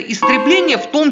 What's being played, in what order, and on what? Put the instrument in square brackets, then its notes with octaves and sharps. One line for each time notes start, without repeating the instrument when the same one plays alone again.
[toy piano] D#4 B5 [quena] C5 [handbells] C#6
[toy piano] F5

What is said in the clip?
истребление в том